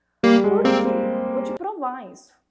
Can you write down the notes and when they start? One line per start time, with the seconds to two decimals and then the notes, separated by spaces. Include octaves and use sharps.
0.23 G3 A#3
0.44 G#3
0.65 A#3 C4
0.85 C4